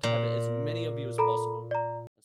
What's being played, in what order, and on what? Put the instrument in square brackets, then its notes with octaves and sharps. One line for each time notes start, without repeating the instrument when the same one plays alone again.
[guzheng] A#2
[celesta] A4 A#5 B5
D5 A#5